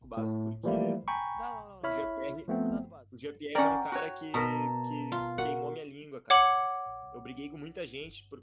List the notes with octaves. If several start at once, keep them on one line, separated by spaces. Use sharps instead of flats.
A2
E3 F3 G3 A3 A#3 E4
G5 G#5 A#5 B5 C#6
E4 C#5 E5 B5 F6
F3 A3 B3 C4
C#4 A#4 D5 F#5 G5
F#4 C#5
B2 A#4 A5 A#5
F4
F#4 A#4 F#5
C#5 F#5 D6 C#7 F#7